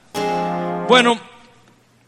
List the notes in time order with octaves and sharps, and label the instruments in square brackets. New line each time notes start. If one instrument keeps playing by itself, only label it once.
[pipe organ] F3 [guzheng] G#3 C4 D4 [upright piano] G#4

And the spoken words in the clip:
Bueno,